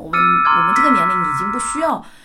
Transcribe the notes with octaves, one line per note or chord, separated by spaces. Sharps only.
D6 E6 F6 A6 C#7 D#7
A#5 C6 D6 F6 G#6
E6 B6